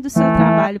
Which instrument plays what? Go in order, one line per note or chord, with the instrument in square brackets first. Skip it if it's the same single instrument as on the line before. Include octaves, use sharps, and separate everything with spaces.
[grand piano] E3 [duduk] A3
[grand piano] E3